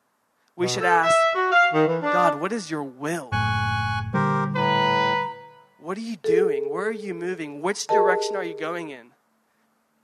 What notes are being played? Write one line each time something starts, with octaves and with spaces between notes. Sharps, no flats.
B2
A4
E5
F#4
F5
D#3
E3
D4
F#1 A2 G#5 C#6 F#6
A#2 D3 G3 G4 A#4 C5
A2 B4 A#5
G#4 A4
G4 G#4 A#4 D#5 A5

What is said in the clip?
We should ask God, what is your will? What are you doing? Where are you moving? Which direction are you going in?